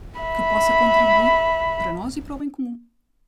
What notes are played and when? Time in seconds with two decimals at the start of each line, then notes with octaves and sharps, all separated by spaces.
0.20 E5 B5